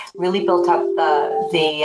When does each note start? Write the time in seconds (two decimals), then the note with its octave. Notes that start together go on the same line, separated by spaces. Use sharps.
0.15 G4
0.38 F4
0.62 G4
1.08 A4
1.30 G5
1.54 G5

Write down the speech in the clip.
really built up the the